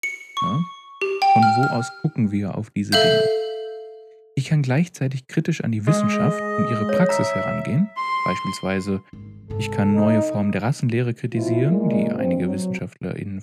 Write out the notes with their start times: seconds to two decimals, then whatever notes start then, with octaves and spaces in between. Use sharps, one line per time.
0.03 C#7
0.37 C#6
1.01 G4
1.22 G5
1.43 F6
1.63 F6
2.92 A4 E5 F5 G6
5.87 G#3 D#5
6.89 C#5
7.09 E5 A#5
7.97 C6
9.13 G#1
9.50 G#2 C3 A4
9.94 D#4
11.33 B2 F3 E4 F4
11.68 A#2 G#3 A#3
12.14 G2 C4
12.44 F#3